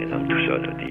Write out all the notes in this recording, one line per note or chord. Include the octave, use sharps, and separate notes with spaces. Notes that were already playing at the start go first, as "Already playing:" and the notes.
Already playing: E3
C#3
E3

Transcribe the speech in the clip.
exemple, tout ça, des